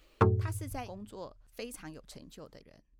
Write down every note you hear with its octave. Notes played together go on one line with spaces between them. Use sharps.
F#2 A2